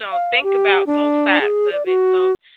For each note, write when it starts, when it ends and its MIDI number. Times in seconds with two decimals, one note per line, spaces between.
0.12 0.42 77
0.43 0.84 67
0.86 1.39 62
1.41 1.72 68
1.72 1.85 74
1.86 2.32 66